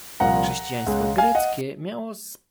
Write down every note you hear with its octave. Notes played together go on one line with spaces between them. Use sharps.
C2 A#2 F3 F#5 A#5
C#2 C#3 G#3
F5 G#5
D#5 F#5